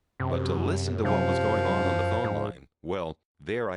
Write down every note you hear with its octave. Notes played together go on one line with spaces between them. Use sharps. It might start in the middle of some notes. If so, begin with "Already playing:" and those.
F#2 C3
C3 F3
G#2